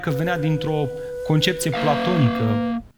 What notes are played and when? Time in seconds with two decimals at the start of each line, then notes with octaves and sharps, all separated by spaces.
0.08 B4
1.74 A#3 E5 F5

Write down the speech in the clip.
că venea dintr-o concepție platonică